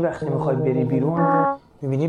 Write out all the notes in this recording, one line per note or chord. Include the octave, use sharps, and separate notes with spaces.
D#3
E3 C#4 D4